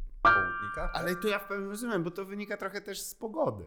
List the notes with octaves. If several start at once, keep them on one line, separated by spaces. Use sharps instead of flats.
D6 F6 G6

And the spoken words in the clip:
południka. Ale to ja w pełni rozumiem, bo to wynika trochę też z pogody.